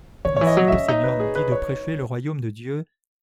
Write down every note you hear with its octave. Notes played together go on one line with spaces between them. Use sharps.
D#3 C#5
E3 C#5
D#5
F#3
C#4 E5
D#4 D#5
B4
G#4
B4
C#5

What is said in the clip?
Ainsi le Seigneur nous dit de prêcher le royaume de Dieu.